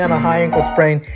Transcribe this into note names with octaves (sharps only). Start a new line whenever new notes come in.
A#2 C7
D#5 F#5 A#5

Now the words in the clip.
on a high ankle sprain.